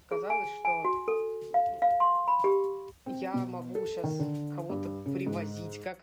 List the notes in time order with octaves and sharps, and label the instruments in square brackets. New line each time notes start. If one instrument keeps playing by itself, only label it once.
[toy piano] G#4
G#5
G#5
F#4
A4
F5
F5
C6
B5
G4
[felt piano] C4
B2
A4
D#3
D3
G2
C#3
G#2